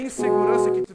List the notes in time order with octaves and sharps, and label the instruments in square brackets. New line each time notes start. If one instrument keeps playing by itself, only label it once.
[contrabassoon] B2 [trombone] G#3